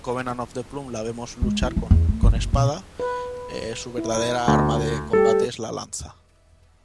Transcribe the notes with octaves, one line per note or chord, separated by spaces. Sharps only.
G#3
E4
F3
E2
A3
G1
F#1
B2
B4
E4
D2 A3
G3 G4 A4